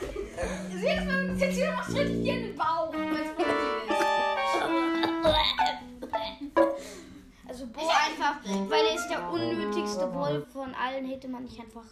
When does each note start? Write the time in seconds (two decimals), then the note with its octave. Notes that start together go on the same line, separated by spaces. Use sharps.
0.44 F#3
1.87 A#1
2.92 D#4
3.42 E4 F#4 A4 A#4 D5 E5
3.89 G4 D5 D#5 G#5 A5
4.36 C#5 G5 A#5
4.66 E4
5.58 F#5 G#5 A5 F#6
6.13 E5 A5
6.57 E4 C#5 D5 F5
7.95 D6
8.46 G3
8.70 A4
8.96 F5
9.13 F3
9.34 A#2
9.54 G#3
9.94 F#3
10.11 F3
10.23 D3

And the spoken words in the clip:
Jedes Mal, wenn du das jetzt wieder machst, ich dir in den Bauch, weil es unnötig ist. Also Bo einfach, weil er ist der unnötigste Wolf von allen, hätte man nicht einfach.